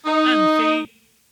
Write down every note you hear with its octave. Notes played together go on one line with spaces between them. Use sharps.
D#4